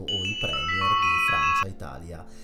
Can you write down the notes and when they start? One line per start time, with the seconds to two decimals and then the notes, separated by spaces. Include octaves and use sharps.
0.08 F#7
0.25 E7
0.41 E7
0.53 E6
0.68 B6
0.81 C#6
1.02 D#7
1.28 G#6
1.43 E7